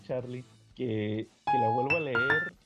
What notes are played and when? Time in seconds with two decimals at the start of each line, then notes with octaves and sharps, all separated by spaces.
1.47 G#5
1.90 E7
2.15 F6
2.30 A6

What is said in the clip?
Charlie, que, que la vuelvo a leer,